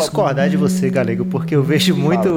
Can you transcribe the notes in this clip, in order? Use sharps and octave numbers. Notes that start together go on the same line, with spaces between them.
D3
D3
F#3
F#3
E3
C#3
E3
F#3